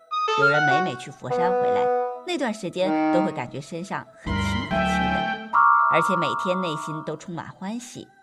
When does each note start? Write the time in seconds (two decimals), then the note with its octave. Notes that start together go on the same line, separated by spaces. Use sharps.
0.12 D#6
0.28 A4
0.42 F6
0.54 F#5
0.71 F#4
1.30 B3
2.81 D#3
4.27 D2 G2 A#4 B5 C6
4.71 D2 F#3 A3 E5 G5 G#5
5.53 A#5 B5 C#6 D6 E6 F6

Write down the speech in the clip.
有人每每去佛山回来，那段时间都会感觉身上很轻很轻的，而且每天内心都充满欢喜，